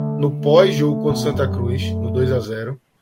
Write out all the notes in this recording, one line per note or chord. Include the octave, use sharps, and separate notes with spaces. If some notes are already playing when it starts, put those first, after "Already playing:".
Already playing: D3 A3
A3
A3
B2
F#2 G3
A3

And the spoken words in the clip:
no pós-jogo contra o Santa Cruz, no 2 a 0